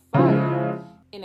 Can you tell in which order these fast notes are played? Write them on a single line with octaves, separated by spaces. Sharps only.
C#3 F3 E4 G#3